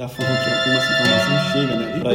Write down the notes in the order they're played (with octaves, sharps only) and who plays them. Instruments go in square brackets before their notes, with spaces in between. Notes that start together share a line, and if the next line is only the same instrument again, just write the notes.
[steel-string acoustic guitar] C5 [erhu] E5 [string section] F6 A6
[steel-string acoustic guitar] F#3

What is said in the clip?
a forma que, como essa informação chega né, para